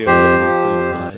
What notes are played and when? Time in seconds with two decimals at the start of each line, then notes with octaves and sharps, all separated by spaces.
0.06 F2 G4 C5
0.38 F3
0.69 F2